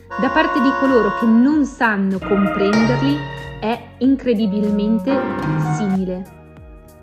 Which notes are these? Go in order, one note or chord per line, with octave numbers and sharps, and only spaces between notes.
F4 B4 C#5 A#5
A#1 D#4 D#5 F5
C#3 A#4 A#5 G6
F#3
G2 A#3 C4 F4
D2 D#3
F#5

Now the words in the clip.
da parte di coloro che non sanno comprenderli è incredibilmente simile.